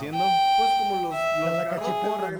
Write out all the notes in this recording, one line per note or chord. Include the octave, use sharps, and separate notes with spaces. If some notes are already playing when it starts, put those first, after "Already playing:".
G5
E5
G#4